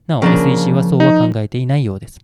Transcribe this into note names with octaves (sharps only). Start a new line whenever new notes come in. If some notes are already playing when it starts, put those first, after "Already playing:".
C#3 F3 A#3 D4 A#4
D#4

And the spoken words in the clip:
なお、SEC はそうは考えていないようです。